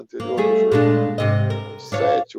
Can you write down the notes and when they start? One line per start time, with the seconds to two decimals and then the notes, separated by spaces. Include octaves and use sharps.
0.20 A#3
0.37 G3 A3 G#4
0.72 A#2 G#3 D4
1.18 G#2 C3 D#5
1.50 A#4
1.92 D4 F4 C#5